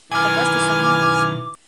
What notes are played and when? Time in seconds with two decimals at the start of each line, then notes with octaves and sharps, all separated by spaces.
0.12 B1 D#3 E3 G#5 D6 F6